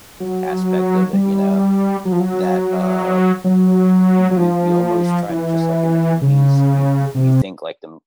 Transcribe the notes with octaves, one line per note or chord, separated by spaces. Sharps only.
F#3
G3
F#3
F3
F#3
F#3
F#3
F3
E3
C#3
C3